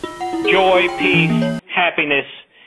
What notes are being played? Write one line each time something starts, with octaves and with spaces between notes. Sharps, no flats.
F4
F#5
E4
G#4
C6
F4
G5
D4
E3
A#3
C#5